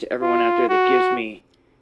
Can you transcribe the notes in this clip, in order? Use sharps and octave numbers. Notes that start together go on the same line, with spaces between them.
F4
F#4